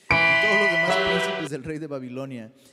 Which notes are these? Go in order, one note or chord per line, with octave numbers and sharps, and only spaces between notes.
E3 B5 C6 D7
F#3 G4 B4 E5